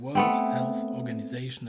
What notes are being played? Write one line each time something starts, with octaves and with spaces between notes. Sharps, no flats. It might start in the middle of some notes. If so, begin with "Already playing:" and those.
A3 B3 C4